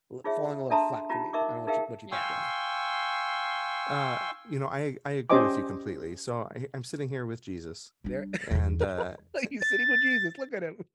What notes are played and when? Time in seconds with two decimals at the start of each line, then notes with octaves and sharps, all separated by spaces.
0.24 D#4 F4 G#4 C#5 E5
0.70 D4 A4 E5 A5 A#5 C6
1.09 C#4 D#4 F4 G4 A#5
1.33 D#4 A#4 D#5 E5 C#6 D6
1.67 D#4 G#4 A#4 E5 F5 G5
2.12 F5 G5 G#5 C6 C#6 E6
5.30 C#4 G4 C5 D#5 G#5 D6
8.04 G3 D4
8.51 E2 D#3
9.61 A6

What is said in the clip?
falling a little flat for me. I don't know what you, what you Yeah. thought, Dan. Uh, you know, I I agree with you completely. So I, I'm sitting here with Jesus, There, and uh, he's sitting with Jesus. Look at him.